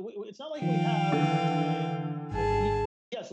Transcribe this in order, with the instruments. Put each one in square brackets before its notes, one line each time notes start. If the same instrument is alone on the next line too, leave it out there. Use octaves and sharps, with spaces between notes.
[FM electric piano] D#3 F3 [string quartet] F5 G5
[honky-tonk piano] D3 [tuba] E3
[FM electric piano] G#1 G2 [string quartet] G#4 A5